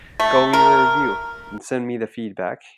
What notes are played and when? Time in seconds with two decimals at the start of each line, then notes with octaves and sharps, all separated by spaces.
0.20 A3
0.53 A#4